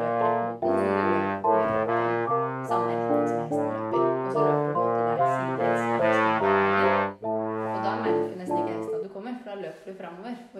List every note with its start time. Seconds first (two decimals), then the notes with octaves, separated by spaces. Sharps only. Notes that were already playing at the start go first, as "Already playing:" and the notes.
Already playing: A#2
0.21 A4 E5 A5 C6
0.62 G2 F4 A#4 E5 G5
1.03 F4 A#4 E5 G5
1.44 A2 A#4 E5 A5 C6
1.86 A#2 A#4 E5 A5 C6
2.27 C3 A#4 F5 A5 D6
2.68 A#2 A#4 F5 A5 D6
3.10 D4 A4 D5 G5
3.51 A2 D4 A4 D5 G5
3.92 C3 F4 A#4 E5 A#5 D6
4.33 D3 F4 A#4 E5 A#5 D6
4.75 A#2 C5 F5 C6
5.16 C3 C5 F5 C6
5.57 A#2 A4 C5 E5
5.99 A2 A4 C5 E5
6.40 G2 G4 C5 E5 A#5
6.81 G4 C5 E5 A#5
7.22 A2 A4 E5 A5
7.64 A4 E5 A5
8.05 D4 F4 A4 D5 A5
8.47 A2 D4 F4 A4 D5 A5
8.88 A4